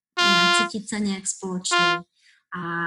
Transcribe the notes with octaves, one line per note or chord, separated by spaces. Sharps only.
F4
F4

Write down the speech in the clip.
nacítiť sa nejak spoločne a,